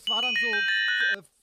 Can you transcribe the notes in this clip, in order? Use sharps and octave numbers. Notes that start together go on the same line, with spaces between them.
F#7
D#7
A#6
G6
A6
F#6
G6